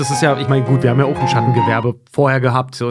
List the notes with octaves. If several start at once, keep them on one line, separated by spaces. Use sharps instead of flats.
G#5
B3 G5
G#3
G#3
F3
G#3
F3
G#5
F3 A5
F3
C#4 A#5
B5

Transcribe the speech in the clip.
Das ist ja, ich meine, gut, wir haben ja auch ein Schattengewerbe vorher gehabt so